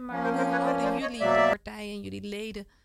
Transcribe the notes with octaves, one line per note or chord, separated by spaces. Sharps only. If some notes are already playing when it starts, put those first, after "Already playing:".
F3 A#3 C#4
A#4 C5
A#4 C5
B4 C#5
C5 D5
C5 D5
C#5 D#5
B2 F#3 A#3 D5 E5